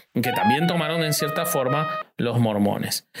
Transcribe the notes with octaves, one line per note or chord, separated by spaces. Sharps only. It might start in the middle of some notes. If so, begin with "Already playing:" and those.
F#5
A#5
G#5
F#5
E5
D#5
D#5